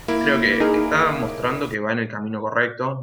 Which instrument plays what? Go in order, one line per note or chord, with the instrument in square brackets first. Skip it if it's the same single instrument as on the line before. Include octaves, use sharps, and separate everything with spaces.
[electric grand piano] A#3 E4
[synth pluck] D#4 G#4 A#4